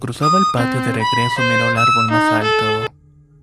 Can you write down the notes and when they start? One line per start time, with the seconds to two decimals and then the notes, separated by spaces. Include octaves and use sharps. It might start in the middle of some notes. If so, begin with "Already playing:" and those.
0.22 D#6
0.57 C4
1.01 B5
1.39 C5
1.77 E6
2.11 D#4
2.43 A4